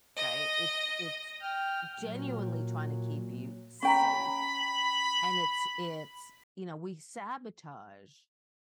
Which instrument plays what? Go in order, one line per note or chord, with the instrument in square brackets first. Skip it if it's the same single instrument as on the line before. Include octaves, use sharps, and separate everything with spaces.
[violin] D#5
[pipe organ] G5 F6
A#2 F#3
[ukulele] C#4 G5 A#5 [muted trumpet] B5